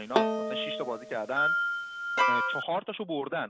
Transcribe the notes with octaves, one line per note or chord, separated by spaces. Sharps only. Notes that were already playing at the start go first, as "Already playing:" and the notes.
A3 D#5
F6
C5 B5 D6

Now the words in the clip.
اینا مثلا 6 تا بازی کردن چهار تاشو بردن.